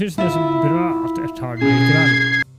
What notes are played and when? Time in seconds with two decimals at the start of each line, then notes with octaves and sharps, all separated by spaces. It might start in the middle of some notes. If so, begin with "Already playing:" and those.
0.18 E4 F4 E5
1.61 B2 C#4 G#4 G#6 C7